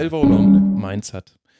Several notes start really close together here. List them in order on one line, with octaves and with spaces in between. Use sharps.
C#4 F#3 G3